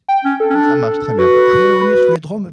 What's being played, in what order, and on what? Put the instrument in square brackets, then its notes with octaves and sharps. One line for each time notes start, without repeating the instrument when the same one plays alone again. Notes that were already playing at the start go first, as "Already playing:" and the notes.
[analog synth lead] G5
[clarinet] C#4
[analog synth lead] A4
[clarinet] C#4
D4
[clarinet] F#4 [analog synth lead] B4
[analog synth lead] B4